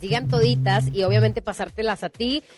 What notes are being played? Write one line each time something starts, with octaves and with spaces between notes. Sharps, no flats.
D3
C3
D3
C3
A#2